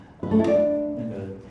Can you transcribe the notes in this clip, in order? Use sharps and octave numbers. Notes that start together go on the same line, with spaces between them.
B4
A3
E4
D5
D4